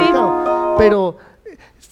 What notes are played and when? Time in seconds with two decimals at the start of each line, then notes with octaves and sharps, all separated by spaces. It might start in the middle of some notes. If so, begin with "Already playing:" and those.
Already playing: F4 G#4
0.15 B3 D#4
0.46 B3 D#4 D#5
0.76 G#3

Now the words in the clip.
el mercado, pero eh,